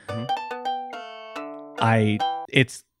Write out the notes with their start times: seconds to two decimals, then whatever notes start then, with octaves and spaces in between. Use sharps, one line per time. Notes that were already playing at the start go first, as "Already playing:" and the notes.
0.08 B3 D5
0.29 G5
0.37 A5
0.51 B3
0.65 G5
0.93 A3 F5
1.36 D3 E5
1.78 B3 F5
2.20 E3 G5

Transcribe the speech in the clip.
Mhm. I it's